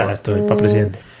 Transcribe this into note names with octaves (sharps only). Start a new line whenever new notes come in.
G#3